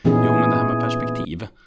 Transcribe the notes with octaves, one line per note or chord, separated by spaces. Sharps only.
A#2 E3 B3 C#4 D#4 G#4